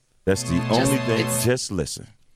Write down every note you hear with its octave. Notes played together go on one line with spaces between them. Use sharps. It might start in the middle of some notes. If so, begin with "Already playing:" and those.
B2 A3 C#5 A5 C6 D#6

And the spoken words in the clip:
That's the only thing. Just listen.